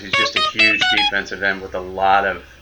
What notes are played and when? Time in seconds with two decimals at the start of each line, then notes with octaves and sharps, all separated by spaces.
0.14 C#5
0.37 D#5
0.60 E5
0.82 F#5
0.98 G#5